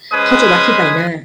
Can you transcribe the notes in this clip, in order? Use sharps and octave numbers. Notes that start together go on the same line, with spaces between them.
G#3 C#4 B4 C5 G#5 D#6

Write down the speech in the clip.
เขาจะวัดที่ใบหน้า